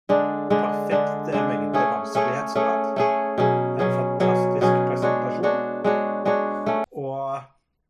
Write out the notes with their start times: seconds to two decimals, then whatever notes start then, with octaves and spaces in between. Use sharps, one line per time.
0.09 D3 G#3 D4
0.50 D3 G#3 D4
0.91 D3 G#3 D4
1.32 D3 G#3 D4
1.73 A3 C#4 G#4 C#5
2.15 A3 C#4 G#4 C#5
2.55 A3 C#4 G#4 C#5
2.96 A3 C#4 G#4 C#5
3.38 B2 F#3 C#4 G#4
3.79 B2 F#3 C#4 G#4
4.20 B2 F#3 C#4 G#4
4.61 B2 F#3 C#4 G#4
5.02 G#3 D4 F#4 C#5
5.43 G#3 D4 F#4 C#5
5.84 G#3 D4 F#4 C#5
6.25 G#3 D4 F#4 C#5
6.66 A3 C#4